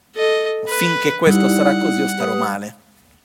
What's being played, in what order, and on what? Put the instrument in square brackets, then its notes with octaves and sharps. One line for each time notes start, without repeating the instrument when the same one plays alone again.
[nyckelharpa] A4 D#5
B4
[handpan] G3 [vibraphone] D#4 E4 [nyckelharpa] F#5
[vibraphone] G4 B4 D#6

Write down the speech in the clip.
Finché questo sarà così, io starò male.